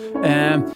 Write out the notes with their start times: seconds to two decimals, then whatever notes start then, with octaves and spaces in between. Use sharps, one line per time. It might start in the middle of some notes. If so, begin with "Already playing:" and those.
Already playing: A3
0.14 C#4 C#5
0.28 F#4
0.41 D3 E4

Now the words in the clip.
eh,